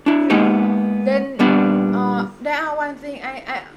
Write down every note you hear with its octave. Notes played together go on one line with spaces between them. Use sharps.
D4 E4
G#3 A#3 B3 D#4 G4
A#2 G3 B3 D4